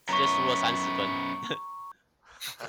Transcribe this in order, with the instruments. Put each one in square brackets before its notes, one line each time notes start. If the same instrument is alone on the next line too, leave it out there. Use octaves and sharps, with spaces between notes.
[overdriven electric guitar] F#2 B3 [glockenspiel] A#5 C#6